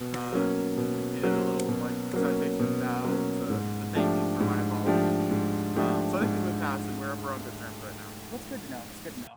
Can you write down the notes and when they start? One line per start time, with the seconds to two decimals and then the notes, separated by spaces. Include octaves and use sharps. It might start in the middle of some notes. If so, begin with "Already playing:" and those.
Already playing: B2
0.33 F#3 A#3 C#4
0.78 B2
1.23 F#3 A#3 C#4
1.69 B2
2.14 F#3 A#3 C#4
2.60 B2
3.05 F#3 A#3 C#4
3.50 G#2
3.95 F3 A3 D4 G4
4.41 G#2
4.86 F3 A3 D4 G4
5.31 G#2
5.76 F3 A3 D4 G4
6.22 G#2